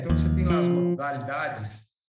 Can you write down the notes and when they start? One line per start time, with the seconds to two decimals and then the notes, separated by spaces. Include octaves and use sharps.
0.10 D#2
0.50 F3